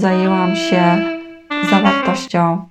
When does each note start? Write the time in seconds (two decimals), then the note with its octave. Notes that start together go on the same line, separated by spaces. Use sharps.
0.10 D#4
0.24 D#4
0.28 E4
1.51 D4
1.67 D4
1.85 C#4
2.03 C4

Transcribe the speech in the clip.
zajęłam się zawartością